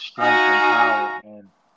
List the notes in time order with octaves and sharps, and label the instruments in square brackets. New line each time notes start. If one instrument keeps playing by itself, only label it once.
[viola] D#4 F#4 [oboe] F5 [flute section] G#5 [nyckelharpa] A#5 C#6